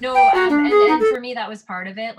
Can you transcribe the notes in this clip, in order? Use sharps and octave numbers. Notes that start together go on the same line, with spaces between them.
G5
F#4
D4
G#4
D#4
A4